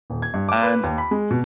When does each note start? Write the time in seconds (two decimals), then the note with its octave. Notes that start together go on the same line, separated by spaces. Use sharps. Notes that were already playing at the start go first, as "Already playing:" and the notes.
0.10 D#1
0.22 G#6
0.34 G2
0.49 D6
0.63 B4
0.83 D#2
0.98 B5
1.11 G#3
1.31 B2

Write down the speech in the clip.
And